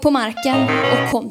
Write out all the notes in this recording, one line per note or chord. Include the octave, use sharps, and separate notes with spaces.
F5
A2 D#4
D#3 C4
B2 C#4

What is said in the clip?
på marken och kom